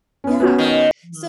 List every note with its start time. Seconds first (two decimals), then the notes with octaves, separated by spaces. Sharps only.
0.24 B3 C#4
0.40 B3 C#4 F#4
0.58 D#3